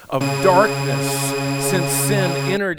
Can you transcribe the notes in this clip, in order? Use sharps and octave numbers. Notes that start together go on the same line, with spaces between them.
C#3 D#7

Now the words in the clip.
of darkness since sin entered